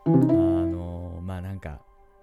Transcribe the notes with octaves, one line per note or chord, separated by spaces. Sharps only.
E3
C3
D#4
E4